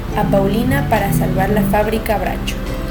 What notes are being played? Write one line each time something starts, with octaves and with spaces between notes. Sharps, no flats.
D3 G3 C4
G2 D3 A3
C3 E3 B3
D3 G3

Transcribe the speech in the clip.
a Paulina para salvar la fábrica Bracho.